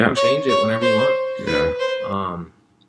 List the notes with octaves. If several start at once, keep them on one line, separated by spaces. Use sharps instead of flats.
C#5
C#5
C5
B4
C5